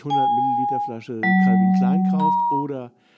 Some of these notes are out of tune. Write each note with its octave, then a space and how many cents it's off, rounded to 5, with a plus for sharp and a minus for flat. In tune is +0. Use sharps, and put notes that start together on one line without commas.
G#5 -20
F#3 +25
A#5 +30